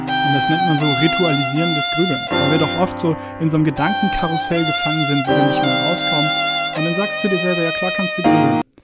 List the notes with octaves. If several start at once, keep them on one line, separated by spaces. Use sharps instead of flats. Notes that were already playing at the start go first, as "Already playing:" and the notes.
Already playing: C2 C3 D#3
G5
F5
F5
G2 F3 C4 F4 F5
G5
F5
D#3 G3 C4 G4 G5
F5
F5
D#5
G#2 D#3 A#3 F4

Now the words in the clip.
Und das nennt man so Ritualisieren des Grübelns, weil wir doch oft so in so einem Gedankenkarussell gefangen sind, wo wir nicht mehr rauskommen. Und dann sagst du dir selber, ja klar kannst du grübeln.